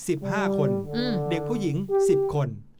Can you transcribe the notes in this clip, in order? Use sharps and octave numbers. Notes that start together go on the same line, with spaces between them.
G3
D3
G4